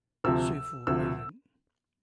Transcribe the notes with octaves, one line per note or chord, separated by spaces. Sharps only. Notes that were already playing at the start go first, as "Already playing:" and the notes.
D2 C3 F3 E6
D2 C3 F3 E6